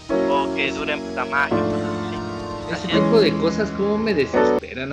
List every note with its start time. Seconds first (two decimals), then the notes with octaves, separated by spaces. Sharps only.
0.09 F#3 A#3 C#4 E4
1.51 G#2 F3 A3 D4 F4
2.92 E3 G#3 C#4
4.33 F#3 B3 D4 F#4 A4